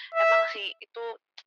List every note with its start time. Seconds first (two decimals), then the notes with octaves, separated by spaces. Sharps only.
0.14 E5